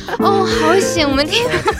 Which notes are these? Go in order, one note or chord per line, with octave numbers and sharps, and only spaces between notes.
A2 A4
A#4
A#4
A2 C5
D#3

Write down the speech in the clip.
哦，好险，我们听，